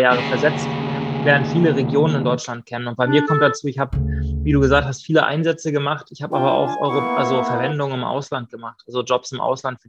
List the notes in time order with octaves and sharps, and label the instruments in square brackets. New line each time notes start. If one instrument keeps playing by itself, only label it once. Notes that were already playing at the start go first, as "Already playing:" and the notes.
[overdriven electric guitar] D#2 C#3
[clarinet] D4
A4
[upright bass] D2 C#3
[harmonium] D4 F4 [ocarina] G5
[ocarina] G#5
[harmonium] A#3 B3 E4 [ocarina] C#6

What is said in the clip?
Jahre versetzt, lernt viele Regionen in Deutschland kennen. Und bei mir kommt dazu, ich habe wie du gesagt hast, viele Einsätze gemacht. Ich habe aber auch Euro, also Verwendung im Ausland gemacht, also Jobs im Ausland für